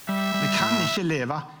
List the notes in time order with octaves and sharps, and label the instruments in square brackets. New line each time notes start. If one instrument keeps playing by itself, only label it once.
[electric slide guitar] G3 [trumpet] E5
[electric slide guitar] G3
A2